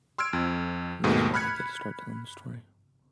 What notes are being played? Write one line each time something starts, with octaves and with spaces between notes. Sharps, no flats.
C6 E6 F6 G#6 D7
F2
D#2 G#2 B2 A3
B5 F6 F#6 G#6 C#7